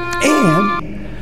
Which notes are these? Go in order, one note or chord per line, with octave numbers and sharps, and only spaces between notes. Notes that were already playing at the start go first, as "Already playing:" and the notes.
Already playing: F4
D6